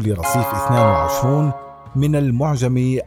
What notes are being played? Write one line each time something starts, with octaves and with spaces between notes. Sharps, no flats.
C#3 F5 G#5 C6 F6
C#5 F5 A#5 C#6 E6